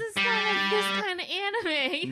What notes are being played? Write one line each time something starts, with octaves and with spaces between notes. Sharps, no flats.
G3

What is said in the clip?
is kind of, this kind of anime.